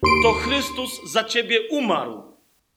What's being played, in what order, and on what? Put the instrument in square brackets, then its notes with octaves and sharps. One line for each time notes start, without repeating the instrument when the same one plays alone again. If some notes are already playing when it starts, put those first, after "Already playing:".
[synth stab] D#2 C6 D7